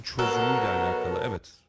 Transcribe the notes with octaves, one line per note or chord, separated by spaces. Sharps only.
B2 F#3 A4 A#4 A#5 F#6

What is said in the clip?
çözümüyle alakalı evet